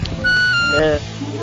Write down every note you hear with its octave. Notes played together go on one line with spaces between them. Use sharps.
F#6
F6